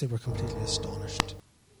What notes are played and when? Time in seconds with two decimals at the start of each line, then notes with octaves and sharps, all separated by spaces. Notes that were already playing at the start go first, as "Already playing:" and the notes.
0.25 G1 D#2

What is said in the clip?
they were completely astonished.